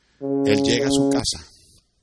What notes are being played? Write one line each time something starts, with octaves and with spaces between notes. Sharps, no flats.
C#3
C#3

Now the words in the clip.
él llega a su casa